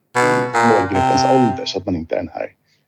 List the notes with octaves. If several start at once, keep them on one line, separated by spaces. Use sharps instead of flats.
B2
A#2
C3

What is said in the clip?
i målgruppens ålder så att man inte är den här